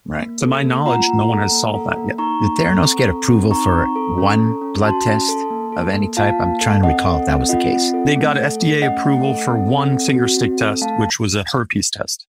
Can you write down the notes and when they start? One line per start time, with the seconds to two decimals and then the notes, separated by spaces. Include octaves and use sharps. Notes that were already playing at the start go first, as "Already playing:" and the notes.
0.19 A#3
0.41 A4
0.64 A#3
0.86 F4 F#5 A#5
1.08 A#3
1.30 A4
1.52 A#3
1.74 A4
1.96 A#3
2.18 D#4 A#5 C#6
2.40 A#3
2.62 A4
2.85 C4
3.07 A4
3.29 C4
3.51 D#4 A#5 C#6
3.73 C4
3.96 A4
4.18 C#4
4.40 A4
4.61 C#4
4.84 F#4 A5 C6
5.06 C#4
5.28 A4
5.50 A#3
5.72 A4
5.95 A#3
6.17 F4 F5 A5
6.38 A#3
6.61 A4
6.83 C4 D#5 F#5
7.05 A4
7.28 C4
7.49 F4 D#5 F#5
7.72 C4
7.94 A4
8.16 A3
8.39 A4
8.60 A3
8.82 C#4 D#5 F#5
9.05 A3
9.27 A4
9.49 C4
9.71 A4
9.93 C4
10.15 F#4
10.37 C4
10.59 A4
10.81 A3 F5 A5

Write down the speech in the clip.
Right. To my knowledge, no one has solved that yet. Did Theranos get approval for one blood test? Of any type? I'm trying to recall if that was the case. They got FDA approval for one finger stick test, which was a herpes test.